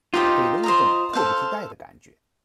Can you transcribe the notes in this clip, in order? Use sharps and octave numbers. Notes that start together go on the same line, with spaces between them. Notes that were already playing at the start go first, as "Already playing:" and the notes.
D#4 F4 G4 C5 D#5
C5 D#5 A#5
A4 C5 F5